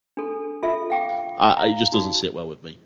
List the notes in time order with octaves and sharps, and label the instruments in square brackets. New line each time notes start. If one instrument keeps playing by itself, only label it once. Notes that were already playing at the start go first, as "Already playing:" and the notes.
[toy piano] D4 A4
F4 A4 E5
F5 G5 D6
F5 A#5
D#4 F#4 D5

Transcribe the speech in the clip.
I, it just doesn't sit well with me.